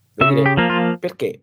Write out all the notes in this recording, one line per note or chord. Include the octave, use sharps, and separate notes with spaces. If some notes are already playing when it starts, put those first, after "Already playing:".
C#3 E5
G4
F3 A#3
F4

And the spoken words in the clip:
devo dire, perché?